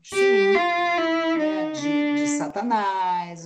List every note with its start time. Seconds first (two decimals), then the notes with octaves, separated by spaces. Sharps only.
0.14 G4
0.55 F4
0.98 E4
1.38 D#4
1.80 D4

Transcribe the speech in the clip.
Sim. Né, de, de Satanás.